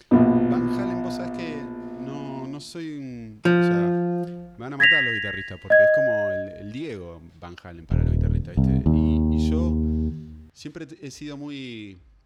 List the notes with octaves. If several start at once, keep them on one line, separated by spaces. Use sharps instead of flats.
A#1 B2
F3
G#6 A#6 B6 F7
D#5 G#6
D#1
C2
D#2